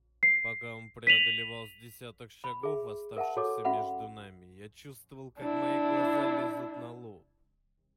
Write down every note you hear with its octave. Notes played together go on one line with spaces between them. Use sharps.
C7
B6 D#7 F7 F#7
B5
G#4 E5
A#4 E5 F#5 A5
F#4 A4 C#5 D6
C#4 F#4 E5 F#5 B5
D4 E4